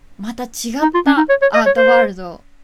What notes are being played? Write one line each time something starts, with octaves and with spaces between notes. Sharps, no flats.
D#4
F4
C#4
D#4
C#5
C#5
D#5
C#5
C5